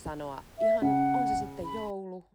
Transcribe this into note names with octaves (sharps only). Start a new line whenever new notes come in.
E5
C#3 F#5
B5